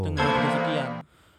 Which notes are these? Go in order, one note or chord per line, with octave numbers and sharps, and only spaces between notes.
G2 C3 E3 A#3 B3 A4 C5 G#6